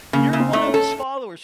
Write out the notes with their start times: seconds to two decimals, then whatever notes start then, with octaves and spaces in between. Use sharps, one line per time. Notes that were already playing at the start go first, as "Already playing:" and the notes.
0.13 C#3 A#3
0.33 C#3
0.40 C4
0.53 A3 D#4
0.67 C#4
0.74 A4